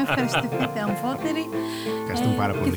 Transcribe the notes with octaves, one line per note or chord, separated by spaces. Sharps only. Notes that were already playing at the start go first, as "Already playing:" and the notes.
Already playing: G3 C4 F4
C3 D#3 A#3
D3 F3 C4
D3 F3 C4
A2 A3 C4 G4
A2 A3 C4 G4
A3 D4 A4
A3 D4 A4
C3 D#3 A3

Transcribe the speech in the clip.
ευχαριστηθείτε αμφότεροι. Ευχαριστούμε ε, πάρα πολύ. Και